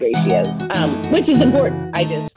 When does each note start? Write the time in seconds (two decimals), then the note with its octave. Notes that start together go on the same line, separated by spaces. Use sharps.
0.14 C3 E3 G#3 D#4 F#5
0.30 F#5
0.44 D#5
0.60 F#4
0.74 F#2 E3 A3 D#4 E4
1.04 F#4
1.34 F#2 C#3 E3 F#4
1.95 D#3 A3 D#4